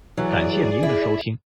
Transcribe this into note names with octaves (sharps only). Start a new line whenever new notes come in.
E3 F#3 G#4 D5
E4